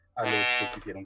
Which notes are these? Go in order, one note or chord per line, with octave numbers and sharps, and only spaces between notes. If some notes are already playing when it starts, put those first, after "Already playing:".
B2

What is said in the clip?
a los que quisieron